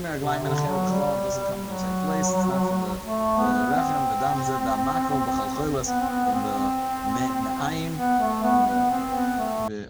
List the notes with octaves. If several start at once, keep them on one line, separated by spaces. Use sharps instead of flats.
C3
D3
F#3
G3
F#3
A3
B3
C4
B3
C4
B3
B3
C4
C4
B3
A3
B3
B3
C4
B3
A3